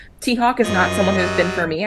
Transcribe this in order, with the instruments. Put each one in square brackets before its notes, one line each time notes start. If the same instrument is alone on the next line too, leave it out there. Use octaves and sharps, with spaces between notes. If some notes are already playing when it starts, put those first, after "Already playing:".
[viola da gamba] F#2 D#5 [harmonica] F3
[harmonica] F#3 G3